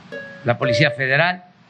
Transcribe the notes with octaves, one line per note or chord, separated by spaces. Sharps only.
C#5
D5